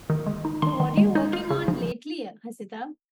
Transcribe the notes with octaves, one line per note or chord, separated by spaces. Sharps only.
D#3
G#3
D#4
D#3 C6
D#3
G#3
D#4
F4
C#3
F3